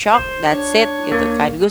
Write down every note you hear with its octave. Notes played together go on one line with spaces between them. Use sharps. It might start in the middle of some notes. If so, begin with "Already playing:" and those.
C5
D4 C#5
A#3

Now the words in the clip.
shock that's it gitu kan. Gue